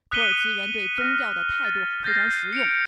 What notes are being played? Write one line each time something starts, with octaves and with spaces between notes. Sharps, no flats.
D#6 F#6 B6 C#7 D#7 G7
F6 A#6
A6
F6 G6 A6 A#6 C7
C#7 D7 F7